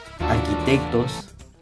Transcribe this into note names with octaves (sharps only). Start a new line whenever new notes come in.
D#2 E3 A3 D4 F4 F#4 E5 A5